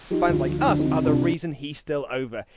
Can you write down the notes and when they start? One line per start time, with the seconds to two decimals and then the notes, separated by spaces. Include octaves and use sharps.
0.10 F3 D#4 G4
0.29 D2 D4 F4
0.49 F3 F4
0.58 D#4
0.67 D2 D4
0.78 C4 D#4
0.86 C3
1.05 C2 D4 F4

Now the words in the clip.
Fans like us are the reason he's still over.